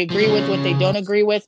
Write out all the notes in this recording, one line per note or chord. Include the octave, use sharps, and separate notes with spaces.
F3
G3
C#3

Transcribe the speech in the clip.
agree with, what they don't agree with.